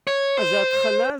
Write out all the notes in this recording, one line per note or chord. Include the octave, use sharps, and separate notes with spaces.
C#5
C5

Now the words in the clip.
אז ההתחלה